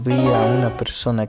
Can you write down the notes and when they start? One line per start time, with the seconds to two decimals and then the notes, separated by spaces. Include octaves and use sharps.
0.10 C#4
0.18 D#4
0.26 C#5
0.34 G4
0.42 F#4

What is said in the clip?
vi a una persona